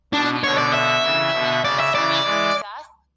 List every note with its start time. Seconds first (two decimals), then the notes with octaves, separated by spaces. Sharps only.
0.13 B2 D4
0.43 B2 D3 C#5
0.58 D5
0.74 E5
1.03 C#3 E3
1.33 B2 D3
1.63 C#3 D5
1.80 E5
1.94 C#3 E3 D5
2.24 E3 G#3